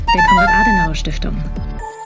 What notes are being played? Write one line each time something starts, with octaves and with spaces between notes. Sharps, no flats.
A#5
A5
B5
F5
A5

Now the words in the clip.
der Konrad-Adenauer-Stiftung.